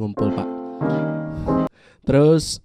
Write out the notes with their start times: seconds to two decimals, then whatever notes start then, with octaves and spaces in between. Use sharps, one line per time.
0.17 A3 C4 F4
0.81 D#3 G3 A#3 C#4
1.46 E3 G#3 C4 D#4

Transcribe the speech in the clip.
ngumpul Pak. Terus